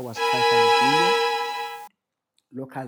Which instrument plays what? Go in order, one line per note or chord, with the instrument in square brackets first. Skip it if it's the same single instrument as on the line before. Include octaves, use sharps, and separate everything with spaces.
[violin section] A#4 G#5 B5 E6